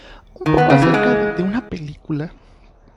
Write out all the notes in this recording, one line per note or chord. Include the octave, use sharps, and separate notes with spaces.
D#3
B3
C#3
E3
G#3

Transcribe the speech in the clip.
un poco acerca de una película